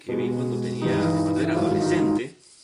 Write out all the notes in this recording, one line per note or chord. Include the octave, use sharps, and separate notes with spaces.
B2 G#3
G2 E3 G3 D#4
E4
G#2 D#3 F#3 F4
D#4